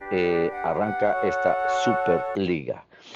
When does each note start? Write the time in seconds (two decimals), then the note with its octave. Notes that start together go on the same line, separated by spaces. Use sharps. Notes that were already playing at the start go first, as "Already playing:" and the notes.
Already playing: D4 G4 B4
0.22 D5
0.50 F#5
0.80 F#5
1.08 F#4 A4 C#5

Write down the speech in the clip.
eh, arranca esta Superliga.